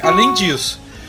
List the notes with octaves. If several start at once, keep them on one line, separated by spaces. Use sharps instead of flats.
F#4